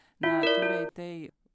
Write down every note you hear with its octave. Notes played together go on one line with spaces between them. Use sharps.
E4 F4
A#4 D5
F4